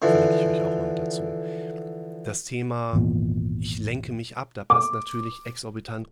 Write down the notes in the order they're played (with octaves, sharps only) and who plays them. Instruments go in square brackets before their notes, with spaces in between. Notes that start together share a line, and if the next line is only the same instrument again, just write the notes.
[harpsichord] D3 E3 F3
[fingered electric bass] G#1 E2 A#2
[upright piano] D6